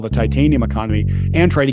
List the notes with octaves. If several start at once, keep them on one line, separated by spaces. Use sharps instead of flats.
C#2
F#1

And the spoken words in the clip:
the titanium economy, and try to